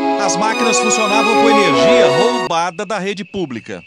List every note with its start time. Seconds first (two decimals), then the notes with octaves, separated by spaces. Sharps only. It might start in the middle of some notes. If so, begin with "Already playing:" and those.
Already playing: C#4 E4 G#4
0.51 B3 F#4 D#6
0.83 D#6
1.13 C#4 G#4
1.44 C#6
1.74 B3 F#4 E5
2.06 A#5